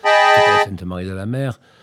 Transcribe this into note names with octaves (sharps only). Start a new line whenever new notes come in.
G#4 D#5 G5 A5 B5